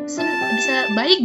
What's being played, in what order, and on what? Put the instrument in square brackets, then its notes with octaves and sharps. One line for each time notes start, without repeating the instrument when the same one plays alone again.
[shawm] A5